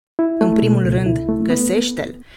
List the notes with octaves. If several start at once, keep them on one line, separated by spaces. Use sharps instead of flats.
E4
A3
B2
C#2
E4
A3
B3